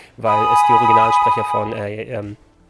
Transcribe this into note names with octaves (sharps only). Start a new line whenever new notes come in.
G#5 B5 D#6